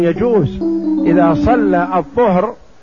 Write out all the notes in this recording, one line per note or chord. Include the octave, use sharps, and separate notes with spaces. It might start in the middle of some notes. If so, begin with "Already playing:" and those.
Already playing: G3
F#4
E4
D#4
C#4
D4
D4
D4
C#4